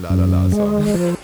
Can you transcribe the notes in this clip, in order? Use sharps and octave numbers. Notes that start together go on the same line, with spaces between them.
F#2
G#3
F3